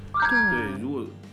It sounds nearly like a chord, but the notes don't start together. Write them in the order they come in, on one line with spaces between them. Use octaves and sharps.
D6 F6 G6 A#5 G#6